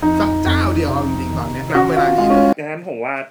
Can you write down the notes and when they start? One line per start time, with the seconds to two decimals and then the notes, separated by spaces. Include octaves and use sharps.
0.02 F2 D#4
0.46 F2
0.88 C3
1.32 D#3
1.75 C#4 F#4
1.96 F4
2.18 G#3 F4
2.30 C#4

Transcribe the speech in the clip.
สักเจ้าเดียวเอาจริงๆตอนเนี้ยณเวลานี้เลยอะดังนั้นผมว่า